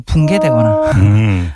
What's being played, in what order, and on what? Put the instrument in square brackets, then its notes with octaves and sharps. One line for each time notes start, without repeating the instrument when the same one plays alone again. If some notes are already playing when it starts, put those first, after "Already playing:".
[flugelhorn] D#4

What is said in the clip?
붕괴되거나 음.